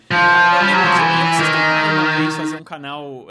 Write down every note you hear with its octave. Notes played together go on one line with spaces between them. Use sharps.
F3
G3
F#3
F3
E3
D#3